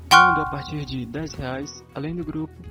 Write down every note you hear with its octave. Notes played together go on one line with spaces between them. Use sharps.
F#5 G5 C6 C#6 F6 F#6